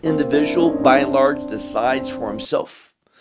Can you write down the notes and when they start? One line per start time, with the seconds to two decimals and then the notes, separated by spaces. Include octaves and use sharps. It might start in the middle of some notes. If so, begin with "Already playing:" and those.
0.06 A#3 C4
0.32 D4 E4
0.58 C#4 D#4
0.76 D#4
0.83 C4 D4
1.90 C4